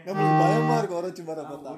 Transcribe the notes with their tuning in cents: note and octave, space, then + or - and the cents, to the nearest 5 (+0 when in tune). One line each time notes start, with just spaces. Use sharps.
D#3 +0 G4 -20